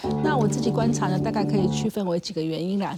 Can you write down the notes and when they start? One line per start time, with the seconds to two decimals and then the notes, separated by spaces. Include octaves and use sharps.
0.04 D2
0.23 D3 G3
0.43 D2
0.62 D3 G3
0.81 D2
1.00 D3 G3
1.19 D2
1.39 D3 G3
1.58 D2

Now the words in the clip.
那那我自己观察呢，大概可以区分为几个原因啦。